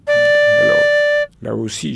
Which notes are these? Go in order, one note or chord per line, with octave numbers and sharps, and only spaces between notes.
D5